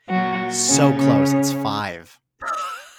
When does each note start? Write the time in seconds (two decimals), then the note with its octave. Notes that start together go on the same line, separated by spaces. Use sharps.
0.09 F#3 F#4
0.69 C#3 C#4
0.99 C#3 C#4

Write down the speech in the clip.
So mm. close. It's five.